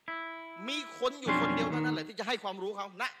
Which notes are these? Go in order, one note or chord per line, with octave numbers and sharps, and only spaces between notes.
E4
B1 F2 G3 C#4 D4 C6
D#2 D#3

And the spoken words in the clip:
มีคนอยู่คนเดียวเท่านั้นแหละที่จะให้ความรู้เขาณ